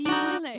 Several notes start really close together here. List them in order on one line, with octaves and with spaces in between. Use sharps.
D4 F#4 D#4